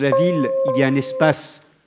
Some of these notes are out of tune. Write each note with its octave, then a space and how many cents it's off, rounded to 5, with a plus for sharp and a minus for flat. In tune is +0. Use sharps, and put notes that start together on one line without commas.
C5 +45
C5 -5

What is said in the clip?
la ville, il y a un espace